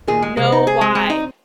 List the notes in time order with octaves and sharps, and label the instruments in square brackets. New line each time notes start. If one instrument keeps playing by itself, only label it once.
[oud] A#2 D#3 [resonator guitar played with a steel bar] G#4
[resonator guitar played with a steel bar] G#3
[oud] C3 [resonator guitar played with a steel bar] G#3
[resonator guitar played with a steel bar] D#4
G#4
G#3
G#3
D#4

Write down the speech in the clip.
know why